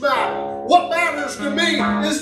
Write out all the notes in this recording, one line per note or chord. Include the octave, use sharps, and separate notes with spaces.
C#2
F#5
G#3
G#3 A#3 D4 E4 F4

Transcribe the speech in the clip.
matter. What matters to me is